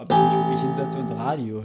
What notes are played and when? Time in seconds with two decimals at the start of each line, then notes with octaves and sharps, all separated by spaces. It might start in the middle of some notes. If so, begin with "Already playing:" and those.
0.10 A1 G4 G#5